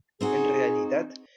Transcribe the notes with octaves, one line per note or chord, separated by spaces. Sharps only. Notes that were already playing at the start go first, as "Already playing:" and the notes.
C4 D#4 F#4 G#4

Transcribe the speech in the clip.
En realidad,